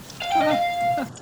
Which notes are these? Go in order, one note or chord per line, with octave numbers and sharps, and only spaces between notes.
F5
G5
D#5
F5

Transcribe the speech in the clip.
Hein?